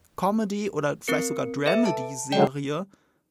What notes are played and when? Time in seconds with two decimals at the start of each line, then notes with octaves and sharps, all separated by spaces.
1.08 C4 A#4 C#7
1.66 A4 B4 E5
1.85 A5
2.32 D3 F#3 G#3 D5 G5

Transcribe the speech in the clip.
Comedy oder vielleicht sogar Dramedy-Serie,